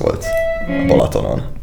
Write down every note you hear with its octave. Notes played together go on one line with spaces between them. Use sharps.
E5
F3 C#4